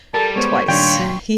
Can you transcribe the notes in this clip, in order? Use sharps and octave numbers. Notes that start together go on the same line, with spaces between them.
G3 A4 A#4 A5
G#3 B3 C5 C#5
A#2 D#3 G3 D4 F4 C#5 G5
F#3